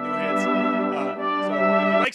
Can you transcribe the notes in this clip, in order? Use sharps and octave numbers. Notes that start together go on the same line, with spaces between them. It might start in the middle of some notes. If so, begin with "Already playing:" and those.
Already playing: G3 B3 D4 E5
G3 D4 D5
E5